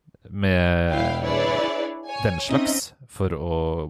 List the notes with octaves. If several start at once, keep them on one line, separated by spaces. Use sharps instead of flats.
E4 F5 G5
D4 E4 G#4 B4 C#5 D5
C#5 G#5
C4 C#4 D#4 D#5 E5